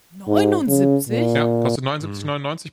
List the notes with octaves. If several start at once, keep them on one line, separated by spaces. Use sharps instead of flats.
G#2
C#3
A#2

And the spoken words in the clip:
79? Ja, kostet 79,99 mhm.